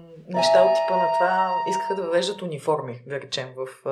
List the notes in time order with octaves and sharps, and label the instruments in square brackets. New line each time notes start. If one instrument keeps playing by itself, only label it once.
[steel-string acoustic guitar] D5 E5 G#5 [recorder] A#5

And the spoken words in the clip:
неща от типа на това. Искаха да въвеждат униформи, да речем, в